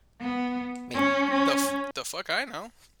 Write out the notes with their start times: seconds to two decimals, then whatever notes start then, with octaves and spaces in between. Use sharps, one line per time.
0.21 B3
0.94 C#4
1.30 C#4